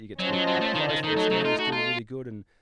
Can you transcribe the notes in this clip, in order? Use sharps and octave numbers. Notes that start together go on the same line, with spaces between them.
F#3 C#4 F4 C5 D#5 A5
F#3
F#3
A3
D#3
D#3
D#3 A3 D#4 A4
F#3
F#3
F4
F#4
F4